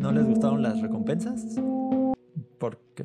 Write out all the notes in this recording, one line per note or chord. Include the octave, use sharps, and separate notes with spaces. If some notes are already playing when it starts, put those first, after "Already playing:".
G3
A3
A#3
C4
C4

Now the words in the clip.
no les gustaron las recompensas. Porque,